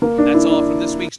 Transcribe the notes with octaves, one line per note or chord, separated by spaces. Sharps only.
A#3
D4
E4
D4